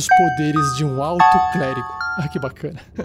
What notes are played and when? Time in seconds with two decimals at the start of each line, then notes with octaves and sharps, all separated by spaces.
0.09 F#5 G6
0.56 D#6
1.19 F#5 A5 C#6 D#6 G#6 A6
2.01 F6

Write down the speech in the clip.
os poderes de um alto clérigo. Ah, que bacana.